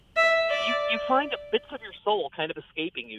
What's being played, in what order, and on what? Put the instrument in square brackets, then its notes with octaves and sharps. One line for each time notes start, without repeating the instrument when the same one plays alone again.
[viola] E5
D5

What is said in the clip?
you, you find bits of your soul kind of escaping you.